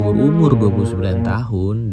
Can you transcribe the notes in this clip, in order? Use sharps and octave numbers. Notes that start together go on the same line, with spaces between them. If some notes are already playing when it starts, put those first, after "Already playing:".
Already playing: G#3
A#2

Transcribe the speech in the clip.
berumur 29 tahun